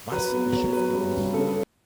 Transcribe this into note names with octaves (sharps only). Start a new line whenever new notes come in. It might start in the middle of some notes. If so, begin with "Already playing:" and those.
F#3 B4
B3
F#3
F#3 B4
G2
G2
C#3 A4